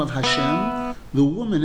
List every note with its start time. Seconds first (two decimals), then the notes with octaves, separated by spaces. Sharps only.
0.24 B3 B4 E5